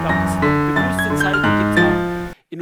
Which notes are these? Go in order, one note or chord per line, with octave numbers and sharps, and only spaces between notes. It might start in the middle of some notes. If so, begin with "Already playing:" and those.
Already playing: E2
F#2 A#6
D3 B6
F#2 A6
G#6
D3
G6
F6
G#2 F#6
F3 A6